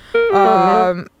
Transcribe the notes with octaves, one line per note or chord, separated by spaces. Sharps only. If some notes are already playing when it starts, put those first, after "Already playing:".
A#4
G4
A3
F3
G3
A3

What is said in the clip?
uh,